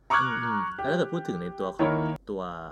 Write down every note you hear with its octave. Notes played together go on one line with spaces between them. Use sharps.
A#5 C#6 D6 F6 F#6 G#6
G4
D#3 A#3 E4 A#4 C#5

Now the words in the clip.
อืมอือืมมแล้วถ้าเกิดพูดถึงในตัวของตัว